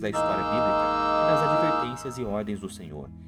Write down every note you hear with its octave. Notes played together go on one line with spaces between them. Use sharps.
G#3 A#3 D#4 E6